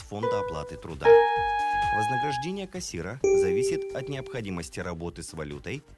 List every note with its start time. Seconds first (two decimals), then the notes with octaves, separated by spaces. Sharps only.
0.23 B4
1.05 A#4 G#5
3.24 G4